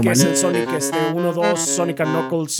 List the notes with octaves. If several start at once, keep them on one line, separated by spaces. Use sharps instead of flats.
C#3
A#2
C3
C#3
E3
F3
G#3
E3
C#3
C3